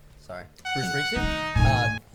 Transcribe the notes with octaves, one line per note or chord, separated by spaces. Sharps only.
F#5
D#3 D#4
A2 D#3 G#5